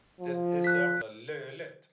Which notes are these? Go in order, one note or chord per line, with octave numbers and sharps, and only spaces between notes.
F3
F#6 B6